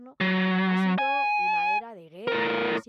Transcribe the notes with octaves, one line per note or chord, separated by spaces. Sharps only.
F#3
G#5
A2 A#4